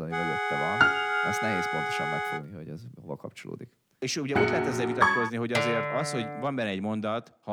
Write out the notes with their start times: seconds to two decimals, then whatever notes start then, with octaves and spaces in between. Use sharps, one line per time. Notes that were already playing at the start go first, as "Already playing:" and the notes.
0.12 G#4 F#5
0.81 F6
4.35 A#1 F#2 F#4 G#4 F#6 C#7
5.01 A5 B5 C#6 D#6 G#6 A6
5.55 D3